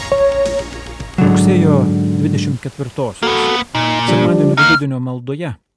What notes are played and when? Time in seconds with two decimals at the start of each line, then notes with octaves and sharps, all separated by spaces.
0.12 C#5
1.18 G#2 D3 E3 F#3
3.23 A#3 B3 F#4 A4
3.75 A#2 D#4
4.08 F3 G3 D4
4.57 A#3 D#4 F6